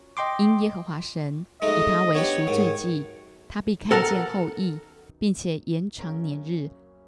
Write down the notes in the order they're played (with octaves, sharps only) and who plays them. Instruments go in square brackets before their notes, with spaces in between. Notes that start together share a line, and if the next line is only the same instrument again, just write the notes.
[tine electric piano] D#5 G5 C6 D6
[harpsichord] G#3 A3 D#4 [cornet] D#5
[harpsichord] B3 D4 G4 [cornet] C#5
[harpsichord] G#2 D#3
[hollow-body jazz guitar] A4 A#4 F#5 A5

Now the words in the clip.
因耶和华神以他为赎罪祭，他必看见后裔，并且延长年日。